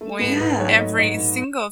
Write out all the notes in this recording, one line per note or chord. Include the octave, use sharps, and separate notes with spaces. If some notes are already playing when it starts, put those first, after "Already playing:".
A3
G#2 B4
G#2 B4
F#3 C#5
A3 D#5
G#2 D#5
G#2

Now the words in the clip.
when Yeah. every single